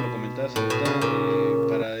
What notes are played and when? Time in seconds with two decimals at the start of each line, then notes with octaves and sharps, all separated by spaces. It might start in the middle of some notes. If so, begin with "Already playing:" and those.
Already playing: B2
0.56 A2
0.70 B2
0.85 C#3
1.01 A#2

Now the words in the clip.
lo comentabas ahorita, eh, para